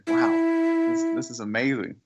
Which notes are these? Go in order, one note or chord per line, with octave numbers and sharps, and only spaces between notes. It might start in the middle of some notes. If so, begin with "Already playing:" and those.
E4